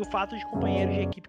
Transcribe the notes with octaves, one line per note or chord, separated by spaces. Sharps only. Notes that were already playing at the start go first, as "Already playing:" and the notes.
Already playing: D4 G#5
F#2 C#3 F#3 B3
D5
C#5
D5